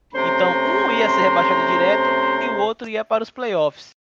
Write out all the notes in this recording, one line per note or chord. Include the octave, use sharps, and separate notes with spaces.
C3 A3 C#4 C5 A#5 C6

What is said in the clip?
Então um ia ser rebaixado direto e o outro ia para os playoffs.